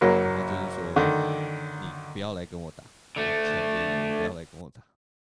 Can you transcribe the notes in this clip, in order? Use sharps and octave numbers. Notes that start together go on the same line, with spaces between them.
F#1 F#3 A#3
D3 D#3
D3 A3